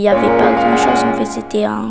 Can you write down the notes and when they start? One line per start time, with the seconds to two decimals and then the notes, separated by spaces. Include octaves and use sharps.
0.11 A#2 G#3 C#4 C#5
0.27 A#4
0.42 G#4
0.57 F5
0.73 F#5
0.83 G#5
0.89 F#5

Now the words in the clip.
n'y avait pas grand chose. En fait, c'était un